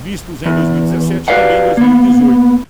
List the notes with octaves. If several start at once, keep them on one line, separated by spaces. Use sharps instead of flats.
E2
F#4 G4 B4 D5 F5 F#5
A#3 B3